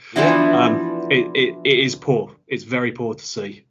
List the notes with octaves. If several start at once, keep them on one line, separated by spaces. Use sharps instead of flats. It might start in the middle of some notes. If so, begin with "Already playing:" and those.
E3 F3 B3 D4 E4 F#4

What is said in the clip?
Yeah. Um, it, it, it is poor. It's very poor to see.